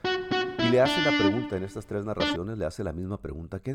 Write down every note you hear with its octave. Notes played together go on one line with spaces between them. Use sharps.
F#4
F#4
E4
D4
D4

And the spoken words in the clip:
Y le hace la pregunta en estas tres narraciones, le hace la misma pregunta, ¿qué